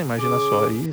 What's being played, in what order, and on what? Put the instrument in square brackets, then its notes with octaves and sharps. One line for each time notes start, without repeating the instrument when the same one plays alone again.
[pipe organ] C#3 G#4 D6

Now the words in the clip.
Imagina só, aí